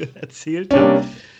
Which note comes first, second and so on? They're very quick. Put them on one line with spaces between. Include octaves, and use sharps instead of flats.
C#4 D4 G3 A#3 C3